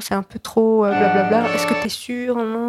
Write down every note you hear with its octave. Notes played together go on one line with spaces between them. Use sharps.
G#2 F3 D4 F#5
D4 A4 C#5 D5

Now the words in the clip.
c'est un peu trop euh, blablabla, est-ce que tu es sûr